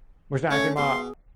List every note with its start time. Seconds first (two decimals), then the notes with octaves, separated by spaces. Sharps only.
0.51 A3 C#4 C#5
0.77 B2 G#4 C6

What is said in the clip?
možná nějakýma